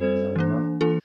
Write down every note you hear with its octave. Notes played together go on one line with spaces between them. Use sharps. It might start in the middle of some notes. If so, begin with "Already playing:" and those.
Already playing: G3 C4 A4 C5
E3 A#3 D4
E3 A#3 D4 F4 A4